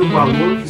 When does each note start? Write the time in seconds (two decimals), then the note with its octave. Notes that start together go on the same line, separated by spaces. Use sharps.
0.02 E3
0.10 G#3
0.18 A2
0.26 A#3
0.34 A3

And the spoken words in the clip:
o valor que o